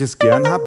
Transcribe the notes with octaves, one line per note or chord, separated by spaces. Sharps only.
D5
C5
A#4